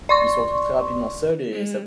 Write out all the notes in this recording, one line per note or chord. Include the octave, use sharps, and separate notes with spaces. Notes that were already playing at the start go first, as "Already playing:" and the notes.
D5 C6 C#6